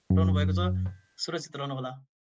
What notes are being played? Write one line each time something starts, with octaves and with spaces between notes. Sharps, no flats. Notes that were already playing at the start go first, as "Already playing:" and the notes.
F#2